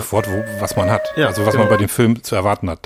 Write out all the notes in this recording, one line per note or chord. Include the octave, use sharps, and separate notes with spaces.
D5
C#5
D5
D#5
D5
D#5
C#5
C5